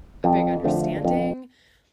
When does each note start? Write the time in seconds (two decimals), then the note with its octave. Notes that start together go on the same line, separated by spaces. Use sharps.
0.24 F2
0.64 D3 F3 A3
1.05 F2